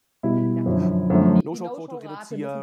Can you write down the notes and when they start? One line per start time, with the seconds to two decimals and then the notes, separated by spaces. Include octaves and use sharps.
0.23 B2 G3 E4
0.66 F#2 D3 F3
1.10 F#2 D3 F3 A3